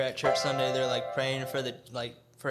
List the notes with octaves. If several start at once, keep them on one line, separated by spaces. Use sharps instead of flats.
C5 D5 E5 F5 G5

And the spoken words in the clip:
at church Sunday. They're like praying for the like for